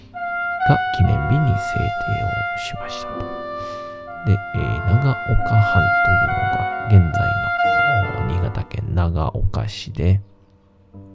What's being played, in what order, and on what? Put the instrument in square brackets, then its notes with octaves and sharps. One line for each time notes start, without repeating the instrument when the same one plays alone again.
[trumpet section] F5
F#5
B3 F#4 F5
B3 F#4 D5
F5
A3 F4
F5
B3 F#4 F#5
F5
F5
F5
B3 D4 F#4 A4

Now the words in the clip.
が記念日に制定をしましたと。で、えー長岡藩というのが現在の新潟県長岡市で、